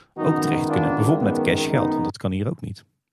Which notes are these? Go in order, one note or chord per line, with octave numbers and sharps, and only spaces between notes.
G#1 F#2 D#3 G#3 B3 D#4 F#4
D4 F4
B3
B3 D#4